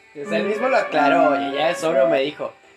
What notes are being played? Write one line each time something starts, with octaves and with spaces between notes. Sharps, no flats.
G#3 D5
C#5 D5
C#4 F5
C#5
B3 E5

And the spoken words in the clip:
O sea, él mismo lo aclaró, oye, ya es sobrio me dijo,